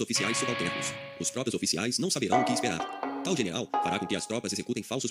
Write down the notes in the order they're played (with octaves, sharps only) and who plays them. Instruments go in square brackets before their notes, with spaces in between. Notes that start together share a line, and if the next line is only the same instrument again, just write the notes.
[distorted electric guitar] A2 C#3 [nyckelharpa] C#5
[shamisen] D4 E5 F#5
G4
C#3
G#4